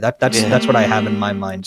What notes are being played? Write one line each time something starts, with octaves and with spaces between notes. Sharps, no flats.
G3 A3 A#3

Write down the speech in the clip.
That that's yeah. that's what I have in my mind.